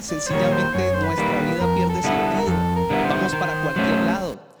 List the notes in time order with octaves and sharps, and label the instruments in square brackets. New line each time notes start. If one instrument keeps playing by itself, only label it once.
[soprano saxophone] D5
C5
[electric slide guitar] D#3 G3 A#3 [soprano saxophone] C#5
[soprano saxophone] C5
[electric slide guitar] F#2 [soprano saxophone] C#5
[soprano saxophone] C5
B4
[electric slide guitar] D#3 G3 A#3
[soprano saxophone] B4
[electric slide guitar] F2 [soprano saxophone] A#4
[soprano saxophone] A4
[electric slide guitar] D3 G3 B3 E4
[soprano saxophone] A4
A#4
[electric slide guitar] F2 [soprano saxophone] A4
[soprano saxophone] A#4
[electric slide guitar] D3 G3 B3 E4
[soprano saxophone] C5
[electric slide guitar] D#3
F#3 A3 C#4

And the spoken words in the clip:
sencillamente nuestra vida pierde sentido. Vamos para cualquier lado.